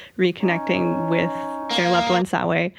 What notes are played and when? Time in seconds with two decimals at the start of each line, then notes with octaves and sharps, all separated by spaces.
0.41 C#4 D#4 C#5
1.71 A#3
1.98 G3 D#6